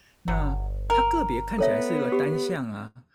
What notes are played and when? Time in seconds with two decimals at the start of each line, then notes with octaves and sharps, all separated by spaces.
0.28 G1 F#3
0.90 A#4
1.58 B3 A4 C#5 E5
2.12 G4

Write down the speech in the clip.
那它个别看起来是一个单项啊。